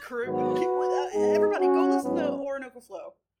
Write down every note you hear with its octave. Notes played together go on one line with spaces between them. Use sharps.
G#2 D#3 F#3 B3 F#4 B4
G#2 G#3 B3 D#4 G#4
C#4 F#4
G#2 F#3 B3 C#4